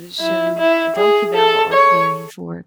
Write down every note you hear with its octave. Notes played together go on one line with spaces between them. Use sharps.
E4
E4
G#4
A4
C#5